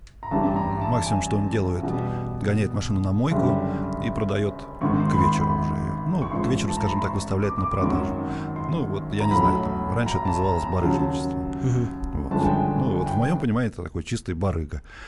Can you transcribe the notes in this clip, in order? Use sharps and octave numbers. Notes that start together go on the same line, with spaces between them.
A#5
A1 G2 E3 G3 A5
A#5
A5
G#5
E2 B2 G3
F#1 F#2 D3 G3
G#1 G#2 D#3 C#6
C6
B5
C6
B5
C#6
A1 G#2 F3 C6
A5
A#5
B5
C6
C#6
D6
D6
D6
G#1 F#2 D#3 F#3 C#6
C6
A#5
B1 A2 F#3 B5
A#5
A5
A#5
A#5
D#2 C#3 F#3 A5
G1 F#2 D3 F3 G#3 A5
G#5
G5
G#5
G#5
G5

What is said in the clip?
максимум, что он делает, гоняет машину на мойку и продает к вечеру уже ее. Ну, к вечеру, скажем так, выставляет на продажу. Ну, вот я не знаю, там раньше это называлось барыжничество. Угу. Вот. Ну, вот в моем понимании это такой чистый барыга,